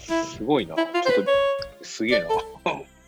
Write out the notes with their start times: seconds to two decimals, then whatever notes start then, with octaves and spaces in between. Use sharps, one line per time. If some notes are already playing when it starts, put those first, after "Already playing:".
0.10 E4
0.77 E4
0.94 F4
1.06 C5
1.10 B4
1.27 C#5
2.12 D5
2.30 A4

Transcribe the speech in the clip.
ですごいな。ちょっと、すげえな。